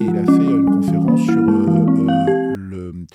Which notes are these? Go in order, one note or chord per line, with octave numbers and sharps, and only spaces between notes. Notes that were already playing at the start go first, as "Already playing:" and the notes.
Already playing: G#3 F4
F3
C#4
C#4
G3
E3
A#3
E4
G#3
E3
C4
F5
G4